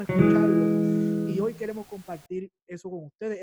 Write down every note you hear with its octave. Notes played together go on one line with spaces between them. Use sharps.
F#3
E3 G#3